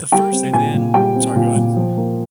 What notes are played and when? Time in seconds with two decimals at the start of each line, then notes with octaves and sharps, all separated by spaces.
0.12 G3 G5
0.32 C4
0.53 A#2 G#5
0.74 A#2
0.94 G3 G5
1.15 C4
1.36 A#2
1.56 A#2
1.76 F3
1.97 A#3